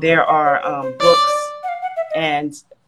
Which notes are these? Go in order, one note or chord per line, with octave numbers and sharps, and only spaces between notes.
E5
D#5
C#5
C5
C5
C#5 D5
D5
F#5
F5
F#5
E5
D#5